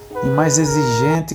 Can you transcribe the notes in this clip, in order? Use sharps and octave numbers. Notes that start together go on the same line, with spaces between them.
B4
A#4